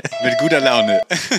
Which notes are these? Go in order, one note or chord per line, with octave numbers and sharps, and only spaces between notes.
E5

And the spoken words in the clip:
Mit guter Laune.